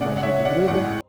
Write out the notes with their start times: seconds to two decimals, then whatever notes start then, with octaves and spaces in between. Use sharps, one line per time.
0.01 C#3 D5 F#5
0.05 G#3
0.17 F#5
0.23 C#5 E5
0.45 D5 F#5
0.67 A2 G#3 D5 F#5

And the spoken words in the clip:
magia de druida